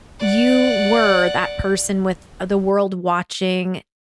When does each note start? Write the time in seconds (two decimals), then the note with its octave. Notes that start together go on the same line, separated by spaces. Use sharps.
0.20 D5 F#5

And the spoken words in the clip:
you were that person with the world watching,